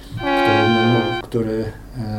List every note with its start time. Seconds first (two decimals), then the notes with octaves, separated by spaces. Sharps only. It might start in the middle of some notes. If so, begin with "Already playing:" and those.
0.24 C#4 F4 G5
0.80 G#2